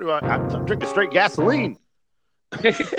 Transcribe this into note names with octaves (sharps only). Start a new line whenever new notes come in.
G1 D#2 C3 D#3 F3 F5
C#4 G4 G#4 C#5
C3 A#3 D4 D#4 A#5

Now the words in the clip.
do I? I'm drinking straight gasoline.